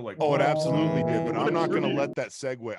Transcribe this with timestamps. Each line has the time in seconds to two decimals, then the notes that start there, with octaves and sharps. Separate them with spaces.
0.18 D#3
0.62 E2 E3
1.22 B2 D3 F#3 G#3 D#4 F4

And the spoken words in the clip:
Like, Oh, what it a- absolutely did. Mhm. But What a I'm not going to let that segue.